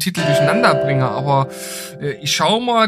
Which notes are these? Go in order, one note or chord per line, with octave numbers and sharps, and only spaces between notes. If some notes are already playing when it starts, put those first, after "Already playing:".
F3 G3 E4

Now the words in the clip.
Titel durcheinander bringe, aber äh, ich schaue mal